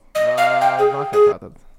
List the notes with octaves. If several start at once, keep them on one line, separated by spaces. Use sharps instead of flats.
D#5
F5
G5
G#4
G#4